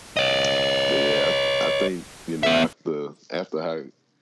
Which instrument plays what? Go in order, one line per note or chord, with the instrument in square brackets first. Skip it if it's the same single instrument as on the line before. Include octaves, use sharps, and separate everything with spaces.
[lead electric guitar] C#5 D#5
B3 E5